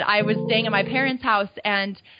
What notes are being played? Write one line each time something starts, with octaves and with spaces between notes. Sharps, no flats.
D3 F3 A#3 C5
A4
A#4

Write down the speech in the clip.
I was staying at my parents' house and